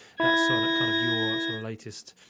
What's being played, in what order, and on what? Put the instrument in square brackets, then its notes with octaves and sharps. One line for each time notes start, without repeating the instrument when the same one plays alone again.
[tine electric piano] E4 [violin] G#6 A#6